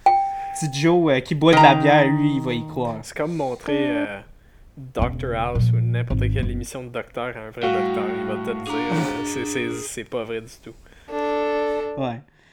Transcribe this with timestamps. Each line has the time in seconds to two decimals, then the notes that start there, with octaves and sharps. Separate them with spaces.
0.06 G5
1.53 D#3 A#5
3.68 D4
4.99 E1 C#3
5.55 A#2 F3
6.10 G#1
6.39 F#1 B3
7.63 A2 G3 F#4 F5
8.67 D4 G#4 A#5
11.11 D4 A4